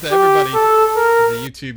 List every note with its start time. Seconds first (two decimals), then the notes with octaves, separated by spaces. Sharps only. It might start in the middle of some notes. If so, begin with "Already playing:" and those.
0.12 G4
0.54 A4
0.97 A#4